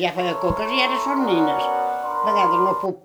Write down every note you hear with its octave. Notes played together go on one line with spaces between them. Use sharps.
E4 A4 A#4 C#5 C6
B3 C#4 F#4 A#4 D5 F#5
D4 A#4 D5 B5 C6